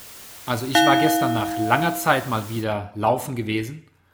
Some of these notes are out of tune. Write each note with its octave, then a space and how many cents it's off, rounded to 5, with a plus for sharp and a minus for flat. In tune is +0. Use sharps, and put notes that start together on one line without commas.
E4 -35 F5 +0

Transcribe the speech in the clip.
Also ich war gestern nach langer Zeit mal wieder laufen gewesen